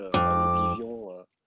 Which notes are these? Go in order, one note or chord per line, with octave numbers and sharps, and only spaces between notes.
F2 D6